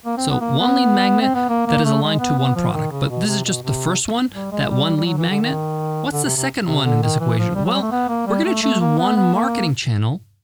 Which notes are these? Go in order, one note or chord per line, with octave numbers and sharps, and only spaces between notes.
A#3
C4
B3
A#3
B3
C4
B3
A#3
A#3
A3
G#3
B3
B3
F3
D#3
C#3
B2
C3
B2
C3
G3
G#3
G3
G3
F#3
E3
D3
D#3
D3
C3
C3
C3
D3
D#3
E3
F3
G3
F#3
G3
A3
B3
A#3
G3
A3
A3
A#3
B3
B3
A#3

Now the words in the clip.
So, one lead magnet that is aligned to one product. But this is just the first one, that one lead magnet. What's the second one in this equation? Well, we're going to choose one marketing channel